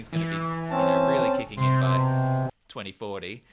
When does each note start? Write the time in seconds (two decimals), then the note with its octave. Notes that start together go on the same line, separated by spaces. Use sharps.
0.13 E3
0.70 C4 C#4 A5
1.58 C3 C6
1.78 B2